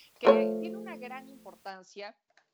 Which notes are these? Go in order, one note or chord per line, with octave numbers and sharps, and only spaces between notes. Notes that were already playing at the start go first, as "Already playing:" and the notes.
F3 A3 C#5